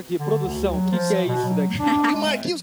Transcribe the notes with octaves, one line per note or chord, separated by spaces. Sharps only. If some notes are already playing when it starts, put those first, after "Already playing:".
D3
D2
F#3
F3
B2
F#3
D4
G#3